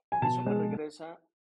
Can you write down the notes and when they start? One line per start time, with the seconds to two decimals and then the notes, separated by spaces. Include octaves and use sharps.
0.12 G#5
0.22 B2 A5
0.46 G#3